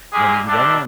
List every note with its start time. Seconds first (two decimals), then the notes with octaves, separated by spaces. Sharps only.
0.13 A#2 G#3 A#3 G4 G#4
0.47 C3 G3 D4